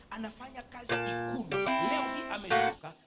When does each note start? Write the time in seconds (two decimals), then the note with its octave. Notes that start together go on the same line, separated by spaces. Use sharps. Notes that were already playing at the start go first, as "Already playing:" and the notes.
0.89 A#2 G4 A5
1.51 G3 G4
1.67 C4 E4
2.50 A2 A3 A#3 F#4